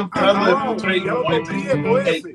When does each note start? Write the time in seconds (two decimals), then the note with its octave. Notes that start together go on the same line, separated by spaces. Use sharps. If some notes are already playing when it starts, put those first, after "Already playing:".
0.16 C4 E4
0.37 A3 D4
0.60 A3
0.84 G3
1.05 E3
1.29 E3
1.50 G3
1.73 D3
1.85 G3